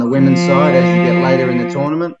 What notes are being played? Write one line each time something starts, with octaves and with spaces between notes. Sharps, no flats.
F3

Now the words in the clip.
the women's side as you get later in the tournament.